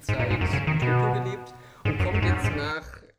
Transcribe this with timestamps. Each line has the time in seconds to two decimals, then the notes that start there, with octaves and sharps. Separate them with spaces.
0.09 G#2
0.19 A#2
0.31 G#2
0.41 F#2
0.53 C#3
0.67 D#3
0.82 B2
1.85 G#2
2.00 F#2
2.14 F#2
2.22 G#2
2.29 F#2
2.44 G#2